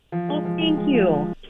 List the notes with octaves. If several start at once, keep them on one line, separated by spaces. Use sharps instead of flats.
F3
G#3
F3
G#3
G#3
F3